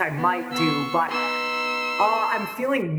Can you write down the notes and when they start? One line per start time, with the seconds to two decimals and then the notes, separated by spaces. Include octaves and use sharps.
0.17 B3
0.52 B3 C6 C#6 E6
1.09 B3 D#4 C6 E6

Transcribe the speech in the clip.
I might do, but uh, I'm feeling